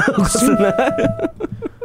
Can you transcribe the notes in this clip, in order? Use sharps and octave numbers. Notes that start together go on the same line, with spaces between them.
E5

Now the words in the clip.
Sim.